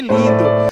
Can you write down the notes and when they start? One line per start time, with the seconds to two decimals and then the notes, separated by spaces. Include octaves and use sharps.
0.09 A2 A3 C5
0.26 D5
0.44 D5